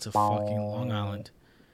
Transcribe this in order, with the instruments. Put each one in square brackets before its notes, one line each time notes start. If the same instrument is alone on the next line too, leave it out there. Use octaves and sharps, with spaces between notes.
[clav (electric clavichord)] G#2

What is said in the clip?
to fucking Long Island.